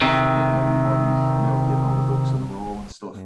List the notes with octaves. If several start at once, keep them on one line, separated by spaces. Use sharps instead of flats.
C3 D#3